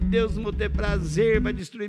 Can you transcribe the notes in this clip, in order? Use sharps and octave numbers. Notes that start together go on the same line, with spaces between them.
F#3
D#3
C#2
A#3
D#3
B3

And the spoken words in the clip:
Deus, não vou ter prazer, vai destruir